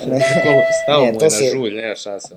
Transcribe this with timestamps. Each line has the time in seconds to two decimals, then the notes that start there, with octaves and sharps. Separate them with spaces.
0.20 E5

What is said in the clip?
Ne. Bukvalno. Stao Ne, mu to je na se- žulj, nema šanse.